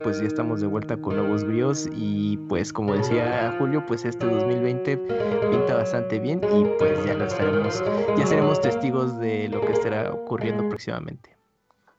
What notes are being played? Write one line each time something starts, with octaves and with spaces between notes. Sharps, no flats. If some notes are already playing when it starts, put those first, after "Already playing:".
Already playing: D#3
D#3
C#3
B2
D#3
F3
F3
F#3
A#3
G#3
A#3
G#3
F#3
G#3
A#3
D#3
C#3
D#3
D#3
F#3
F3
D#3
D#3
F3
F#3
G#3
A#3
G#3
F#3
G#3
F#3
A#3
A#3
G#3
A#3
G#3